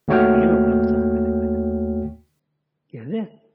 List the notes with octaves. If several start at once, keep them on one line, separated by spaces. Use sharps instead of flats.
D#2 A3 F#4 C#5 G5 F6